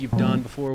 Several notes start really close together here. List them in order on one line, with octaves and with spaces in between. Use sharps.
A#2 F#3 A3